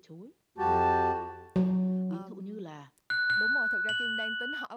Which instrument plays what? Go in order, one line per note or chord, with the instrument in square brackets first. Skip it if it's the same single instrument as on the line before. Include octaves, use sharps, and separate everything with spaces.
[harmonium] F2 F#4 G4 [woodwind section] A5
[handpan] F#3
[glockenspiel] F#6
F#6
F#7